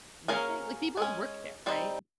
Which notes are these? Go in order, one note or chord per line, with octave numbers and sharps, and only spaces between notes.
F#3 A#3 C#4 G#4 A#4
G#3 C#4
G3 C4 D#4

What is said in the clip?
nothing. Like they both work there, right?